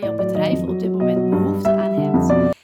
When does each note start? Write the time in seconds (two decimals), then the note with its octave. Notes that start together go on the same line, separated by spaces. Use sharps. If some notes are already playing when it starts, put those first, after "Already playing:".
0.02 A2 D5
0.19 F#3 D5
0.35 D#3 D#5
0.51 F2
0.68 F#3
0.84 F#3
1.00 B2 D#5
1.16 F#3
1.32 G2
1.49 G3
1.65 G3 E5
1.81 G3
1.97 D3
2.14 F2
2.30 B2 D5